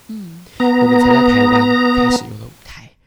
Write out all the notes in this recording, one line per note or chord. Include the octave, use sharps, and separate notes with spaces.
B3 A#5